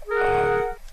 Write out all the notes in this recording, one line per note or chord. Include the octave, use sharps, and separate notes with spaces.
G#4 A#4 F#5